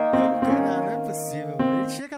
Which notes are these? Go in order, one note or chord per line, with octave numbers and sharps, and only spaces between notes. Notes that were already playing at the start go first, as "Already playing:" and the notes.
Already playing: D#3 A#3
C4
C4
C#4
C4